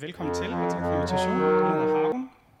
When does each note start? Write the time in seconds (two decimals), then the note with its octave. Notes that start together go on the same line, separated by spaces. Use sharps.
0.15 F2
0.46 F2
0.76 F2
1.06 F#3
1.36 D#3
1.66 D#3